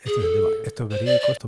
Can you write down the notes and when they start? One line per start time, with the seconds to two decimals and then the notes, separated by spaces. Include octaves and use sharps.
0.07 G#4
0.20 A4
0.91 C5
1.06 D5
1.21 D5